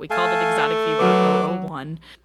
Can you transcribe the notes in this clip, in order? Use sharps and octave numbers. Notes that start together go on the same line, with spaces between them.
A3 F5 G#5 A5
F#3 B4 D6